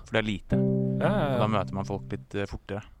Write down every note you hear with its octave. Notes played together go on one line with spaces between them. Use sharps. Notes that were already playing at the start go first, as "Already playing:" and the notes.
C3 G3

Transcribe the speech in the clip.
For det er lite. Ja, ja, Og da møter man folk litt eh, fortere.